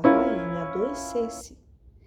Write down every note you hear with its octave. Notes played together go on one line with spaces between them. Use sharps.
C#4 E4 F4 A#4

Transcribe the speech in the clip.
rainha adoecesse,